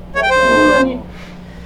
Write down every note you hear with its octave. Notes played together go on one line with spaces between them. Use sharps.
C#5
G5
C5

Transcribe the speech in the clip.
お。そんなに一